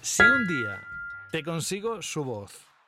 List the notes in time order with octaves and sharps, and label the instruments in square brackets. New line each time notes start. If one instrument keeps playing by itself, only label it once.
[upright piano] F6 G#6 B6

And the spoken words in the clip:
Si un día te consigo su voz